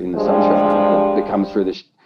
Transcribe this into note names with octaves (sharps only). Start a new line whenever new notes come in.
G2 F3 G3 G#3